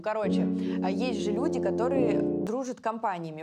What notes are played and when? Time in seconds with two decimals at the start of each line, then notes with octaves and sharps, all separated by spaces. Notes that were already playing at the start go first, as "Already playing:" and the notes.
0.24 F#2 F#3 A3 C#4
0.67 F#2
1.09 F2
1.95 D3 G#3 D4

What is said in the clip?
Короче, а, есть же люди, которые дружат компаниями.